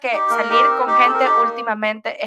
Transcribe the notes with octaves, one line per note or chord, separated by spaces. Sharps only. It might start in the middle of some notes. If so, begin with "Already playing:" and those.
D#4 G4
A#3 A#4
D#4 G4
C4
D#4 G4
C4 A4
A#4
D#4 G4 A4
A#3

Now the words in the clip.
que salir con gente últimamente